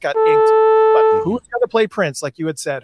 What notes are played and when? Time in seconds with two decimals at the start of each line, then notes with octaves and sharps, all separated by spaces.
0.17 A4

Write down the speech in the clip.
got inked. But mm-hmm. who's going to play Prince, like you had said?